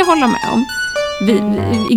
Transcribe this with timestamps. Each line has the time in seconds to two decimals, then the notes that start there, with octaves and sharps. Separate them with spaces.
0.03 G#5
0.27 A#5
0.42 A5
0.69 F#6
0.96 D5
1.28 G#3
1.58 G2
1.74 C#6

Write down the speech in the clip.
jag hålla med om. Vi, vi, I